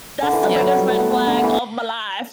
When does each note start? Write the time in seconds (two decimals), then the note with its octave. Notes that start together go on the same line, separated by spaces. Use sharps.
0.22 D3
0.33 E3
0.44 F#3
0.60 F#3
0.77 G3
0.89 A3
0.98 B3
1.10 A3
1.27 D3
1.43 E3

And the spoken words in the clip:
that's the Yeah. biggest red flag of my life.